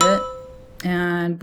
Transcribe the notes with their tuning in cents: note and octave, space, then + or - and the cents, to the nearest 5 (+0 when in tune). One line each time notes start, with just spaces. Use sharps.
C5 -25 B5 +10 E6 -10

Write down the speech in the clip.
it. And